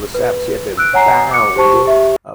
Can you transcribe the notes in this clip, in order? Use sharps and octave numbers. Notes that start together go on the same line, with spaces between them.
B4
E6 F#6 D7
C#5 F#5 G#5 A#5 C7
D6 C#7
G4 C5 A5 C#6
G4 E5